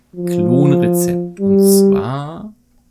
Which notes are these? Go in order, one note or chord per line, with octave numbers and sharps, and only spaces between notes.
F3
G3